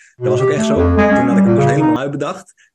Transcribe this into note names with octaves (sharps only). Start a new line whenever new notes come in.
B2
G4
A3
F2
G#3
C#4
G3
A#2
C#3
D#4